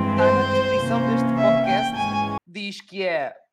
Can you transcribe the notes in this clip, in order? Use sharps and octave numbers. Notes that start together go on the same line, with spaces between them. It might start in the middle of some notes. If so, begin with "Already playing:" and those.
Already playing: G2 E3 G#3 C4
C5
C3 E3 A#3 C#4
E5
G5
G#2 E3 G#3 C#4 G#5